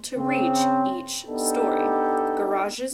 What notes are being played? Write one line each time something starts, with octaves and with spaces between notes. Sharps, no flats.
C#3 C4
B3 D4 D#4 G4 A4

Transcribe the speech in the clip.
to reach each story. Garages